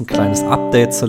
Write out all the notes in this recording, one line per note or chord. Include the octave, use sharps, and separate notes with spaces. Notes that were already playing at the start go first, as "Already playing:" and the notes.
C3 G3 D4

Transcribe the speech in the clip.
ein kleines Update zur